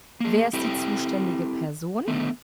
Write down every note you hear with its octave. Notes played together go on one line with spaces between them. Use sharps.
A#3 G#4
C4 E4 G4 A4 G5
D3 D#3 A3 B3